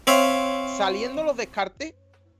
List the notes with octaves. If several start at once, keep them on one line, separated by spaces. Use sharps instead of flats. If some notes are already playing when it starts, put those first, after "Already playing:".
C4 C#5 E5 F5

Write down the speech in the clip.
Saliendo los descartes,